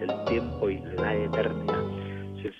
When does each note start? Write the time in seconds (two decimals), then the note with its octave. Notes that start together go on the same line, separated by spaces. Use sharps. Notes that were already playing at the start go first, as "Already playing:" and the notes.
Already playing: G#2 F3 A3 C#4 F#4
0.09 C#5 D#5
0.26 E1 D#2 D3 B4 C#5
0.98 E2 C#3 E3 A3 A#4 C5
1.33 A#4 C5
1.68 G1 G2 D3 G3 A4 B4